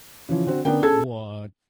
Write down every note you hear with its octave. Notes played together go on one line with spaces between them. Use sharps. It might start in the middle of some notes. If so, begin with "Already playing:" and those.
C#3 E3 F3
D3 C4 F#4
D3 B3 C#4 D4 A#4 G5
C#4 G#4 A4 A5 G#6